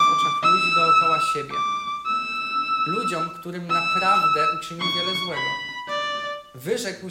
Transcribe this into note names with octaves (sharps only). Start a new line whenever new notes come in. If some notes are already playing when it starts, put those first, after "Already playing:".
Already playing: D6
E6
D6
E6
E6
C#6
B5
D5